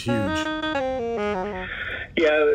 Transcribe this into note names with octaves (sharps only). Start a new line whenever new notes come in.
C#4
D#4
D#4
D#4
C#4
C4
A#3
G#3
F#3
G#3
F#3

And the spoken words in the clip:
huge. Yeah,